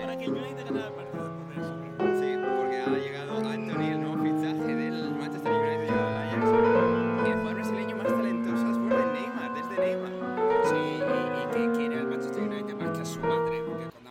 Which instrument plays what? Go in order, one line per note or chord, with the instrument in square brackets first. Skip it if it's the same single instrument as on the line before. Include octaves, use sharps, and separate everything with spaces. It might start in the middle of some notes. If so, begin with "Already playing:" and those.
Already playing: [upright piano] F3 C4
C#3
C#3
E3
E3
G#3 F#4
C4 G4
C#3 G#4
A3
D#3
D#3
A#3
D3
A2 A#4
A2 B4
A#2
A4
A#4
B4
F3 C5
A3 B4
A3
A#2 C5
A#2
B3 C5
B3
F#3 C#5
B3
A4
A#4
D#3 B4
C#5
B3 C5
A#3
C3
G#3
E3
E3 A#4
E3